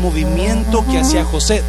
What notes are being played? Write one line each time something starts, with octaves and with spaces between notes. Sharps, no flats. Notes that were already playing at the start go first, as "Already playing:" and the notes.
F#3
F#3
G3
A3
C4
C4
D#4